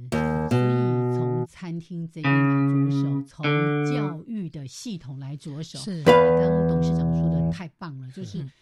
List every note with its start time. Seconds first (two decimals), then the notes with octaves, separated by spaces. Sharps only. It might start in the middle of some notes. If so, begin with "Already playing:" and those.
0.12 D#2
0.51 B2
2.24 C#3
3.44 D3
6.06 E2 B4 F5